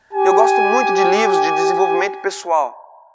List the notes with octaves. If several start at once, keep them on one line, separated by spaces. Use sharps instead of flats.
G4 G#5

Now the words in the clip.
Eu gosto muito de livros de desenvolvimento pessoal.